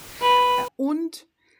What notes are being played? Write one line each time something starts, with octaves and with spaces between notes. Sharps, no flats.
B4